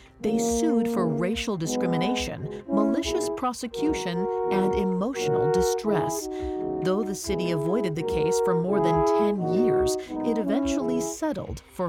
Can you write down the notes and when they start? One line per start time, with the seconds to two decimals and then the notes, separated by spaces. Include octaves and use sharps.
0.22 E2 C#3 F#3 A#3
0.93 D#2 C#3 E3
1.63 G#1 G#2 F#3 G#3 B3
2.33 C#2 B2 G#3
2.68 C#4 E4
3.04 B1 A#2 F#3 E4 G#4
3.74 G#1 F#2 E3 G#3 F#4 A#4
4.09 F#4 A#4
4.44 E2 D#3 F#3
5.15 B1 A#2 F#3 F#4 A#4
5.85 G#1 G#2 D#3 E4 G#4
6.20 D#4 F#4
6.56 E2 C#3 E3 G#3
7.26 E2 B2 G#3 E4 G#4
7.96 A#1 G#2 F#3 F#4 A#4
8.67 C#2 C#3 F#3 E4 G#4
9.37 A#1 A#2 F#3 D#4 F#4
10.08 B1 A#2 G#3 B3 D#4
10.43 C#4 E4
10.79 E2 C#3 E3 E4 G#4